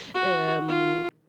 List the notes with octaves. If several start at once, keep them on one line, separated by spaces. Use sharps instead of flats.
F#4
F4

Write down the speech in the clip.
ehm,